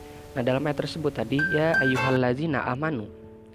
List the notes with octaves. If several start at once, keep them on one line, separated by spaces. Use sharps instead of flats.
G6
G6
C#4 D4 A4 C5